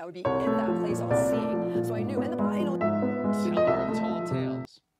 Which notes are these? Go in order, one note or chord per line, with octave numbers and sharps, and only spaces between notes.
C2 C#5
A3
F3
A#2
C2 D5
A3
F3
A#2
G#2
B3
G#3
F3
G#2 E5
B3
G#3
F3
D#5
C2 E5
A3
F3
C3